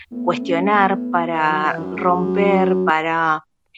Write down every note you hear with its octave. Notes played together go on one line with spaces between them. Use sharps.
A2 B3
C#4
B3
E3
F#3
E3
F#2
F#2 G#3
F#3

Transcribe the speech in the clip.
cuestionar, para romper, para